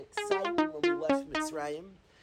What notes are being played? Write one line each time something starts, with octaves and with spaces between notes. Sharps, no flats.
G#4
G4
F4
D#4
F4
C#4
D#4